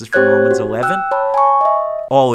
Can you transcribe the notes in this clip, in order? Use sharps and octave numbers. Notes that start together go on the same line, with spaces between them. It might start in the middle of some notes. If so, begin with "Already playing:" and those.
C4 G4 C5 C#5 F#6 G#6
F#4
G5 E6 F#6
C#5 A5 B5
G#5 A#5 C#6
D#5 E5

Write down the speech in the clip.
is from Romans 11, all